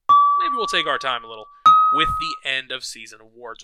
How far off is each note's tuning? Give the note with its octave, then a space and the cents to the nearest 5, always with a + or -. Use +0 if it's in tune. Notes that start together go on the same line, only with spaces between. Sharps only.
D6 -35
D#6 +30